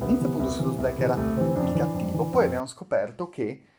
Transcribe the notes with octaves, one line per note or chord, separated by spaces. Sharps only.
C2 B3
C3 E3
C2
C3 E3
C2
C3 E3
C2 A3
C3 E3 C4
F2 D4
E3
F2
E3
F2 C4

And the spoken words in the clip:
All'inizio appunto Sirius Black era il cattivo, poi abbiamo scoperto che